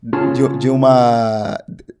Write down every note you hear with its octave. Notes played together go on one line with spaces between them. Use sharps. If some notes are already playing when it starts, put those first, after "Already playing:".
C#3 C#4 F4 G#4 A5